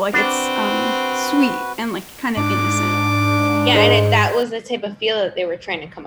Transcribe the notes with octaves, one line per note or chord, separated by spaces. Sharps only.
C4 D4 F#4 B4
G#2 D4 D6
G#3 C5